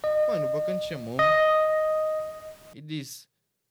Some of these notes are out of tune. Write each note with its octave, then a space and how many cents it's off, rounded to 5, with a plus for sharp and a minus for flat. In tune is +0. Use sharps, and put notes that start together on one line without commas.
D#5 -35
D#5 +0